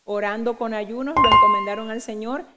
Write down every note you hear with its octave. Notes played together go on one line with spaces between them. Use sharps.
C6
F7
C6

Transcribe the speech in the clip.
Orando con ayunos lo encomendaron al Señor